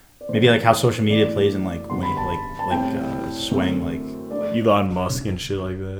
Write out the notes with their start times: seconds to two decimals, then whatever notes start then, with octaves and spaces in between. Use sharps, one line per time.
0.21 D5
0.29 A2 E3 B3 D4 C5
1.10 F#2 E3 A3 E4 D5
1.89 G2 D3 G3 B3 C6
2.03 B5
2.17 A5
2.59 A5
2.70 A2 G3 C4 E4 G5
3.51 F#2 D3 A3 C4
4.31 A3 D4 D5